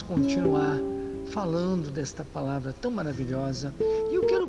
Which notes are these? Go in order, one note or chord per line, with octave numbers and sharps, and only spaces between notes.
C#4
G4
A4
A#4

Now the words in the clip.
continuar falando desta palavra tão maravilhosa. E eu quero